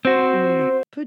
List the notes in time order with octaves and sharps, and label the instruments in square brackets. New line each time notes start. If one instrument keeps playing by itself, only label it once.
[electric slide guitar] C4 F#4 [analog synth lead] C5